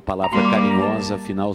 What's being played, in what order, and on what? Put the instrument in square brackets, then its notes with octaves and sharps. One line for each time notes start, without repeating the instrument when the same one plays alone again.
[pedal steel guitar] A#5
[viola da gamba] G3 A#3 [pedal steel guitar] C6
[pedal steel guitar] D6
D6
A#5
A5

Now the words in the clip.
palavra carinhosa, afinal